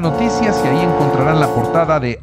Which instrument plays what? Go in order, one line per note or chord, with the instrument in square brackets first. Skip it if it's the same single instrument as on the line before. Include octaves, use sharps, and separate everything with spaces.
[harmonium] A#2 D3 F3 A#3 C#4 F#5